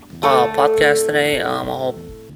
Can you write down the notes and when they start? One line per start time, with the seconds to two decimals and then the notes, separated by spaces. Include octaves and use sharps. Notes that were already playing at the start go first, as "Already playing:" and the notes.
0.23 A3 A4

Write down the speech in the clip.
uh, podcast today. Um, I hope